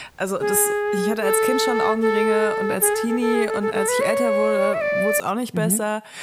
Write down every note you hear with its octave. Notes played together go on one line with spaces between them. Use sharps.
G#4
A4
A4
G#4
A4
A4
A4
G#4
A4
A4
A4
B4
C#5
E5
D5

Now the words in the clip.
Also das, ich hatte als Kind schon Augenringe und als Teenie und als ich älter wurde, wurde es auch nicht besser.